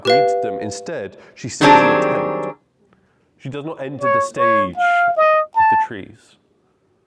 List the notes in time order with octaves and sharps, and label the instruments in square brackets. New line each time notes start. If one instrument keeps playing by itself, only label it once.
[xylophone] G4 B4 F5
[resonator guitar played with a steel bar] D#3 F#3 G3 C4 D4 G#4
[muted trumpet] C#5
C#5
F5
D#5
A5